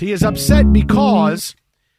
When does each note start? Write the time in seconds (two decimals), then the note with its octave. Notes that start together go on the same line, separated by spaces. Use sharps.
0.21 C#3
0.49 C#2
0.90 G#3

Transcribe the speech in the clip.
He is upset because